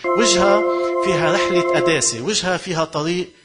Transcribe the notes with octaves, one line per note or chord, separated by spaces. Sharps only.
F4 C5 E5 C6